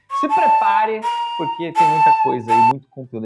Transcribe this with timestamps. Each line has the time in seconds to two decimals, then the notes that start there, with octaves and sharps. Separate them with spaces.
0.11 C#6
0.29 A5
1.03 A#5
1.76 A5
2.49 A5